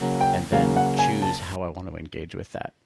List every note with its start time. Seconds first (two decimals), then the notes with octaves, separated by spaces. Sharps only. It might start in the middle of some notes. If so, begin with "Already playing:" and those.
Already playing: C#3 F#3 A#3
0.21 G5
0.52 C#3 F#3 A#3 F5
0.76 F#5
0.99 G#5
1.22 A5